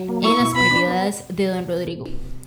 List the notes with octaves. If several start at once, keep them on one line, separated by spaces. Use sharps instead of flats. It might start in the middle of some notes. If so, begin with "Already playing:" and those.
Already playing: F#3
A#3
E4 C#6
B2
B3 B5
D4
B3